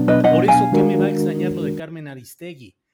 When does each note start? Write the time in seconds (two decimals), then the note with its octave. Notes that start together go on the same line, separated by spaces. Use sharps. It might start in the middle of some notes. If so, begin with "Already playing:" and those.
Already playing: B2 F#3 B3 D4
0.08 B4 D#5
0.24 D#5 F#5
0.48 F5 G#5
0.72 D#3 G#3 D4 F#4 A#4